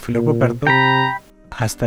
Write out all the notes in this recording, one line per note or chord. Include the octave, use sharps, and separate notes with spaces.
A#2
C3 G5 A#5 B5